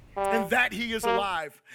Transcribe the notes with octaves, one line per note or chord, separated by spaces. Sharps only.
G3
A#3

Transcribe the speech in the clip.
and that he is alive.